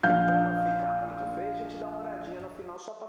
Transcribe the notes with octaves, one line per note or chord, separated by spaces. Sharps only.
A#1 F5 G6